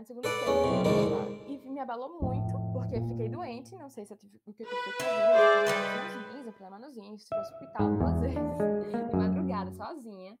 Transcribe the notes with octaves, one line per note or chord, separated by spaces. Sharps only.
A4 B4 D5 F#5
E2 C#4
B1 C3
C2 F2 G#2 D3 A#3
F2 A2
A#2
B4
E4
G#4 C5 D5
G3 D#4 B4 C5
E5
G#2
E2
D4
G#3
A#3
F#2